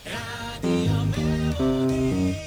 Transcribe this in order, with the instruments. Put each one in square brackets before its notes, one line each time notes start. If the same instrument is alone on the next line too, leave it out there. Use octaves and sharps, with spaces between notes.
[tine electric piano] F2
G#1
D#2
C3
F#2